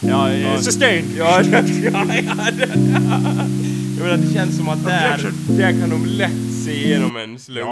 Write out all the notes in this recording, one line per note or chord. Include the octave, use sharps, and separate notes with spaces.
A2 G3 A#3 D4 F4
D#3 G3 D4 F4
C3 G3 D4 F4
D3 F3 A#3 D#4
A#2 A3 C4 F4
F3 A3 D#4